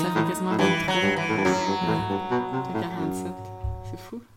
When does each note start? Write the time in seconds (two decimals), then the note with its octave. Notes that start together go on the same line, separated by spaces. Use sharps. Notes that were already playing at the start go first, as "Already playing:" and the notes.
Already playing: D#4
0.15 A2
0.51 A2
0.58 G2 E3
0.88 F#3
1.02 G2
1.16 E3
1.29 A2
1.38 G2
1.45 F#2 F#3
1.67 G2
1.87 A2
2.10 G2
2.31 B2
2.52 C3
2.74 A2
2.96 F#2